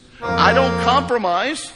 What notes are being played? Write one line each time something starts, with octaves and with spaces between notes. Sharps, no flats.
F2 A#3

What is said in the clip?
I don't compromise.